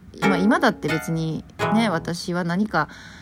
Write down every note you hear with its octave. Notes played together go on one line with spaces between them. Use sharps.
A#3 C#4 G4 A4 A#4
D#5 F5 F#5 A5
B2 E3 F#3 G#3 G#4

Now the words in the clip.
まあ今だって別にね、私は何か、